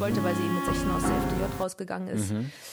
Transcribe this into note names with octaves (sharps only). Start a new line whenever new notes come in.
G#2 C#4 F4
G1 E2 C#5
F2 G#2 C3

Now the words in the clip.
wollte, weil sie eben mit 16 aus der FDJ rausgegangen ist mhm.